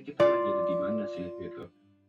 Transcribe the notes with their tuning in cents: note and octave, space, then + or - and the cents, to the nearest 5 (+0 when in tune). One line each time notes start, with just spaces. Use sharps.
F4 +0 D5 +0